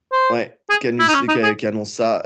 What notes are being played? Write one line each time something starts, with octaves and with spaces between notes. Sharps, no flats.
C5
G#4
E4
D#4
C#4
D#4
G#4